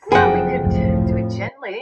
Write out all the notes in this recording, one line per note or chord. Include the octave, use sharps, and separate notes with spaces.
F#1 F2 G#4 F#5 G5
G#1 C#2 F#2 A2 F3